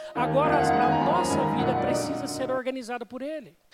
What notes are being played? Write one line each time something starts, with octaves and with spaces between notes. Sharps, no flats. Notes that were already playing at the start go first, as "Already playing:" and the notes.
Already playing: D#5
D#2 D#3 A#3
F#1 F2 D#3 A#3 F5
F#5
F5
D#2 D#3 G#3 F#5
G#5
A#5
F#2 F3 A#3 B5
A#5
A#1 G#2 D#3 G#3 G#5
B1 A#2 F#3 A#3 F#5
D5
D3 D#5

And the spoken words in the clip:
agora a nossa vida precisa ser organizada por ele.